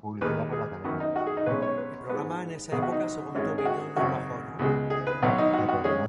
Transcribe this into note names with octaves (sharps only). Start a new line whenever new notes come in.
D#2 D#3 G#3 B4
G#4
F#2 D#3 B3 F#4
D#4
F#4
G#4
D#4
B1 B2 G#3 C#4 B4
C#5
B4
G#2 G#3 B3 B4
B1 B2 B3 G#4
F#4
D#4
G#1 G#2 G#3 C#4
G#4
F#4
G#1 F#2 C#3 F#4
C#2 B2 G#3
G#4
B4
B1 B2 F#3 B3 F#4
D#4
F#4
F#4
G#3 C#4 G#4